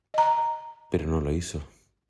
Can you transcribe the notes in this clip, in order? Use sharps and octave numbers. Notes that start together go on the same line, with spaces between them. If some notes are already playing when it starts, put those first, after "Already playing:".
D#5 A#5